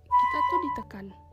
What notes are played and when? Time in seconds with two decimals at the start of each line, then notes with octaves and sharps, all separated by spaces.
0.12 B5 C6